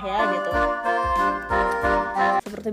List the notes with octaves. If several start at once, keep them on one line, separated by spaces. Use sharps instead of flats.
G3 D4 F4 D5
A#3 D4 F4
A#3 F4 C5
G3 D4 F4
G3 C4 F4 A#4
G3 A#3 D4 F4
G3 C4 F4 G4